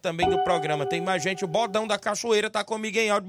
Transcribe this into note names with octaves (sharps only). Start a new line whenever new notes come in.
G4 F#5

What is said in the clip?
também do programa. Tem mais gente, o Bodão da Cachoeira tá comigo em áudio.